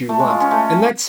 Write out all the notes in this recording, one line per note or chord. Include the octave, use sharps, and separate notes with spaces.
A3
G#3
F4
C#4
A3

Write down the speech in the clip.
you want. And that's